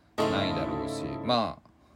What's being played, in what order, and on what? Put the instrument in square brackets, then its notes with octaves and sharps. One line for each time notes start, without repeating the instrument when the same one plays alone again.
[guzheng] G#2 C#3 F4 [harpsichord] A3 [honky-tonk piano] E4 A4 D#5